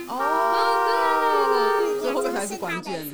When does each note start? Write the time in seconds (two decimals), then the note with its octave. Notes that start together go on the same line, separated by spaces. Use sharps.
0.19 G4 A#4
1.30 G#4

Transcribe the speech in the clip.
哦，对对，这会不会才是关键？